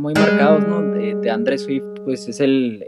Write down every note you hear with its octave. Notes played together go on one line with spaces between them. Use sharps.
G3 G#3